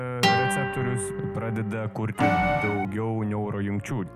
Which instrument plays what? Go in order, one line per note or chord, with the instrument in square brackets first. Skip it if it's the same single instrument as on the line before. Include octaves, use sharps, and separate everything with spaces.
[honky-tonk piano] G2 [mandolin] G4
[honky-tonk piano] F1 D4 [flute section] F#5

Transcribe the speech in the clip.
receptorius, pradeda kurti daugiau neurojungčių.